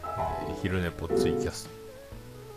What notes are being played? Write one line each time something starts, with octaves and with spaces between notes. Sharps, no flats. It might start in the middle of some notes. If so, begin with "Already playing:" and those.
E5 G#5 E6
E5 F#5 G#5 A5 B5 C6
D3
C#3 G3 B3 F4 F#4 A4